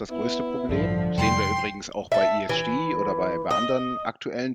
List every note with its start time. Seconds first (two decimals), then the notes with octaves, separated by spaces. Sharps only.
0.11 B3 E4
0.69 A1 G2 D3 F3
1.18 F2 C3 G3 G5 C6
2.12 E5 A5
2.49 E3
3.51 D#5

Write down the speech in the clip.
das größte Problem. Das sehen wir übrigens auch bei ESG oder bei, bei anderen aktuellen